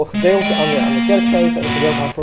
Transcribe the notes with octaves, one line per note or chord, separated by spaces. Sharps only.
G#3
A3 G5
A#3
A#2 F#4